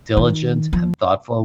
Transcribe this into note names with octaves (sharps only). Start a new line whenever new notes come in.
D#3
F3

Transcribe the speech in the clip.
diligent and thoughtful.